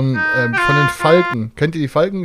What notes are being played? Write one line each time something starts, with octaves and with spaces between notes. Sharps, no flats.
D#4
G4
F4
F4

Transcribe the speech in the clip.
ein, ähm, von den Falken, kennt ihr die Falken?